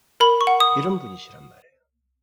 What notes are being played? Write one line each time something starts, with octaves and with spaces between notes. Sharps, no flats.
A#4 B5
C#6
F#5
D#6